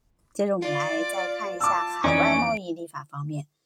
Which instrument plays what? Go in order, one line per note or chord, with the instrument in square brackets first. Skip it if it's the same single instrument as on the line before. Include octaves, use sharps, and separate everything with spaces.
[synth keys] F4 [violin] D5
[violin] A5 [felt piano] D6 E6
[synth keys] F2 E3 [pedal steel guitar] C#4 [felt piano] D#4 D5 [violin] D7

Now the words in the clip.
接着，我们来再看一下海外贸易立法方面。